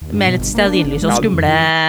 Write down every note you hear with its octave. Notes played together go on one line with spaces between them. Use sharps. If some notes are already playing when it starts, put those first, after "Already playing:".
D#2
G2
B2
G1
A#3
D4
G1
G#3
C#3
F2
E3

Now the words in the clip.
med litt stearinlys og Ja. skumle